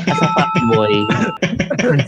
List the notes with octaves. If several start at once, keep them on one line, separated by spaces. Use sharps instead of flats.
A5 E6
E7
F7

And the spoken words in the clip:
As a fuckboy,